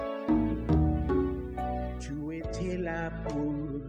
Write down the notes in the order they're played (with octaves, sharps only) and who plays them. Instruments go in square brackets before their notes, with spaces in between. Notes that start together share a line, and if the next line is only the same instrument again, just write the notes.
[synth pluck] A#3 D#4
D#2 D#3 A#3 D#4
C#4 F#4